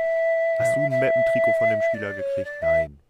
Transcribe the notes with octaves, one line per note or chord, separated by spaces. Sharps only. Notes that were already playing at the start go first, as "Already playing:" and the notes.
Already playing: E5
E5
D5
C#5
D5
E5